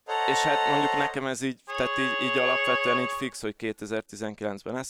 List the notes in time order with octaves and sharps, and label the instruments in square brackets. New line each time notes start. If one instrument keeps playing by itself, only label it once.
[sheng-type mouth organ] A4 C5 C#5 D#5 F#5 A#5
[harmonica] G#4 C#5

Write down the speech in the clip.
és hát mondjuk nekem ez így, tehát így, így alapvetően így fix, hogy 2019-ben ezt